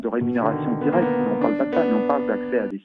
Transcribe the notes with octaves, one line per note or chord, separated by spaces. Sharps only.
B2
D3
D#3
B3
A#3
B3
D4
B3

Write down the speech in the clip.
de rémunération directe, mais on parle pas de ça, mais on parle d'accès à des